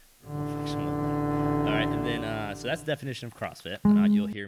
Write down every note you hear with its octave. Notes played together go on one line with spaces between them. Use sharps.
A1 D3
G#3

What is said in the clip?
more functional than that. All right, and then uh, so that's the definition of CrossFit, and uh, you'll hear